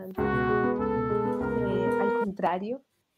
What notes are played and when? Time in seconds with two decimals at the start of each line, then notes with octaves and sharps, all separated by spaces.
0.17 C#2 F#4
0.33 B2
0.49 G#3
0.63 B3
0.79 C#2 A4
0.95 B2
1.10 G#3
1.25 B3
1.40 C#2 A#4
1.56 B2
1.71 G#3
1.86 B3